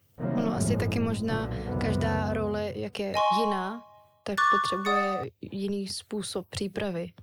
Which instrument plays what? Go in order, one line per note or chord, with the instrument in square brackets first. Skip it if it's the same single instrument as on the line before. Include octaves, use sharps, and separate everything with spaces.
[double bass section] C3 D#3 F#3 G3 A#3
G1 F2 A2 G#3
B1 A#2 D3
C#2 F#2 C3 D#3 B3
[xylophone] D#5 G#5 C6 C#6
C#6 D6 F#6 A6
D5 F#5 D#6 A6 C#7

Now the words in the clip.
Ono asi taky možná každá role, jak je jiná, tak potřebuje jiný způsob přípravy.